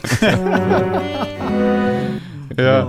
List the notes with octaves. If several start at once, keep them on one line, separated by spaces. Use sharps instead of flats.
F#3
G2 G3
D4
F2 G#3 B3 F#4